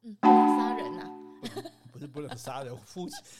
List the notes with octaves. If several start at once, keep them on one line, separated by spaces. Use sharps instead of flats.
A3 D4 F#4 F#5 A5 B5